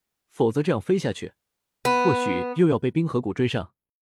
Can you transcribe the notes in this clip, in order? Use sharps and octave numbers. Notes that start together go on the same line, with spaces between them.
B3